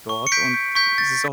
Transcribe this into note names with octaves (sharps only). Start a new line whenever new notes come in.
C#6
C#7
G6 B6 D7
G6
C#6 G6 B6
G6 A6